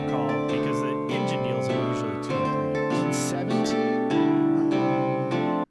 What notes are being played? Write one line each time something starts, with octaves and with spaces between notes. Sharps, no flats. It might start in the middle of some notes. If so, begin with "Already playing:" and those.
Already playing: D3 A3 C4
E5
D5
B2 A3 D4 C5
C3 G3 C4
B2 A3 D4 E5
D3 A3 C4 C5
C5
A4
C3 F3 B3 D4
B2 A3 D4 G4
G4
A4
D3 G3 D4 E4
C3 G3 C4
F3 A3 C4 D4